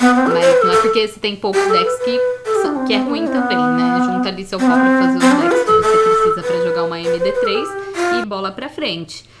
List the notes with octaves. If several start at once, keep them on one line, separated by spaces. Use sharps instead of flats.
B3
C4
A4
B4
C5
B4
A4
A4
G4
A4
B4
B4
A4
G4
D4
C4
C4
D4
E4
C4
B3
C4
B3
C4
C4
D4
F4
B4
A4
A4
B4
B4
C5
B4
A4
G4
F4